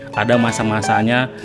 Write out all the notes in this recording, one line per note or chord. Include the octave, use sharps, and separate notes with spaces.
A5
B3
A3
B4
G5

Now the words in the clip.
ada masa-masanya